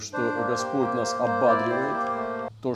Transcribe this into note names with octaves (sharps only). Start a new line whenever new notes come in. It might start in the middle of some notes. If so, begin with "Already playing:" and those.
D4 C5
A#3
G4
A#3
A#3
A#3
E4 D5
G4 C5
A#3 C5
A3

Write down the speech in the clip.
что Господь нас ободривает– то,